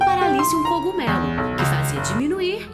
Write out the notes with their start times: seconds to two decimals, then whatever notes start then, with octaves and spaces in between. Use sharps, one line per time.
0.01 G5
0.21 G4
0.39 C6
0.65 A#5
1.07 E2
1.38 B1
1.59 C#2
1.96 F#1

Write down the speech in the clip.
para Alice um cogumelo que fazia diminuir